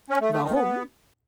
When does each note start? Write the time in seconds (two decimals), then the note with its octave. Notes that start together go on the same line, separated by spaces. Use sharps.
0.10 C#4
0.21 A3
0.32 A3
0.43 D#3
0.55 B3